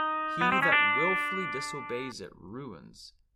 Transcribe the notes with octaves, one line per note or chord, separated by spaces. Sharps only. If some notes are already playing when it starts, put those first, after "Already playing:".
Already playing: D#4
B3
C4
C#4
D4